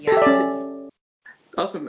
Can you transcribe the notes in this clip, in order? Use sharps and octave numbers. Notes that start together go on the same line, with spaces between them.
C#4 G4 A4 D5 E5